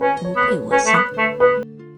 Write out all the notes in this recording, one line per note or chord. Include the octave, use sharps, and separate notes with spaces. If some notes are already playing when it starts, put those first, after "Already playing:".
C#4 B4
C#5
B3
B4
C#4 B4
A3
B3
A3
B3 B4